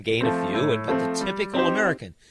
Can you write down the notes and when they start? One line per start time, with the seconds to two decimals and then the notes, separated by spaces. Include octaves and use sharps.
0.21 F3 A3 C4
0.54 A2
0.88 F3 A3 C4
1.21 G3
1.54 C4 D#4 G4 C5